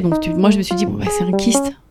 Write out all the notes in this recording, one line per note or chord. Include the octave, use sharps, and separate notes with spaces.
D#4
A3
F4
G#2
G#4
G3
C#4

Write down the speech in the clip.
Donc tu- moi je me suis dit bon bah c'est un kyste,